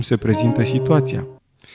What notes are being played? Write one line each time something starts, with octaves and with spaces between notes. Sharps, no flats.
C#3
D#4
C#4
C3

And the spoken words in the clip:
se prezintă situația.